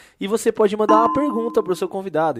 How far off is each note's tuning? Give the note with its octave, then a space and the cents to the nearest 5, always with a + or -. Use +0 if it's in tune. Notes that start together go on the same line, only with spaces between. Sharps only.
D#4 +0 C6 -30